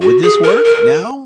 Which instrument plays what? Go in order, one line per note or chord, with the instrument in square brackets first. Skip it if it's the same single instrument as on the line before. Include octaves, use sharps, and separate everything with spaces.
[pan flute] F#4
G#4
A#4
A#4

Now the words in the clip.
Would this work now?